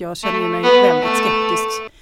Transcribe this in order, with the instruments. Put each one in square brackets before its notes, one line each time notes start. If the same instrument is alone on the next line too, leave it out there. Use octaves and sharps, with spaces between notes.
[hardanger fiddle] A3
B3
A3